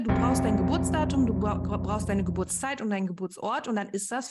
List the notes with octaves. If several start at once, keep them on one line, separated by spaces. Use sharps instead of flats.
B1 F2 C3